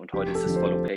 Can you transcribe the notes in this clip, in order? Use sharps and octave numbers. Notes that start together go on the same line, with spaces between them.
F1 G4
A4
F2 D3 F3
C5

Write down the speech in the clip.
Und heute ist es voll okay.